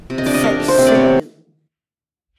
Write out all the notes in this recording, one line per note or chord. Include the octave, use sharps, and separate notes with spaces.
C3
D#5
D4 D5
D#5
D4 A#4
A3
C5
C3
D5
B3 C#5